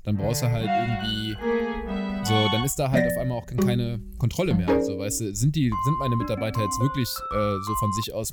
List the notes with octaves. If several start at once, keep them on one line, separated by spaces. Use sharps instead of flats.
D3
G3 F#4 F5
F#6
A3 A#3 G#4
G3 B3 E5
F#5 A5 C#6
F3 B3 C5 D5 A6 A#6
G3 F#4
F3
C#4 D#4 G#4 A#4 C5 D5
C6
D4
C4
C6
C5
E6
D6
C6